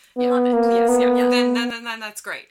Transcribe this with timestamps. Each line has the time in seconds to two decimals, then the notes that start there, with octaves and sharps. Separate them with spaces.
0.17 B3
0.53 A#3
0.88 B3